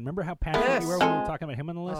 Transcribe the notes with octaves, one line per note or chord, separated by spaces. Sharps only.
G#3 A#3 B3 E4
G#3 C4 F4 A4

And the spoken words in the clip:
Remember how passionate Yes. you were when we were talking about him on the list?